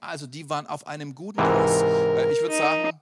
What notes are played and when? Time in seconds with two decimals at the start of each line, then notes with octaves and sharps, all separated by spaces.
1.38 G#2 C3 E3 A#4
2.49 D#4